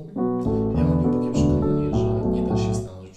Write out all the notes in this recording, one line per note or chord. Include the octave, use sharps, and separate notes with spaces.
B2 F#3 B3 F#4
A1 A2 A3 F#4 A4
E2 D3 B3
B2 B3 D4 F#4 A4
E1 D2 D3 B3 F#4
D2 D3 F#3 D4 A4
B1 A2 F#3
B1 B2 A3
B1 A2 F#3 A3 F#4